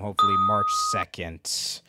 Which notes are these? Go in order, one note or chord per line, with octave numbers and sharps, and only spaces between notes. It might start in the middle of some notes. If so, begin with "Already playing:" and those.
D#6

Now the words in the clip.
Hopefully, March second.